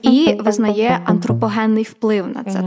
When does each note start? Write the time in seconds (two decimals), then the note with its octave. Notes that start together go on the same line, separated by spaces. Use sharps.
0.06 C4
0.27 G#3
0.47 G#3
0.68 G#3
0.89 F3
1.09 F3
1.30 A#2